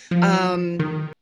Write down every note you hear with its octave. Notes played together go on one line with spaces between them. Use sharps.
F3
D#3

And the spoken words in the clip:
um